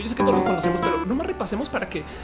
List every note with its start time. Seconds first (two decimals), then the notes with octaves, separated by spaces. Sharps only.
0.20 G2
0.33 F#3
0.46 F5
0.63 F3
0.82 E4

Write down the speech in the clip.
Yo sé que todos lo conocemos, pero no más repasemos para que